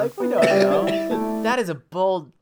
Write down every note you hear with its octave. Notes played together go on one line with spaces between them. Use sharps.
B3
E5
G3 D5
E4
A3